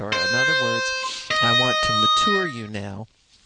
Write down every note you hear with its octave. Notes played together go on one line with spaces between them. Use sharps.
C5
D#5